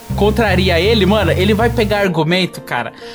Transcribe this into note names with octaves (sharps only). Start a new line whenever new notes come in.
C#2 C3 G3
E2 C3
E2 C#3 G#3
G3
G#3
F2 C#3
C2 A#2 A#3